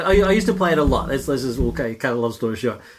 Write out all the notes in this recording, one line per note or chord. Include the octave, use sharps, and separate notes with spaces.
F#3
E3
E3